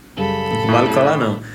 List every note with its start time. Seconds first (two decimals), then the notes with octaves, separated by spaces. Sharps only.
0.17 F#2 C#3 G3 A4 B5
0.68 A2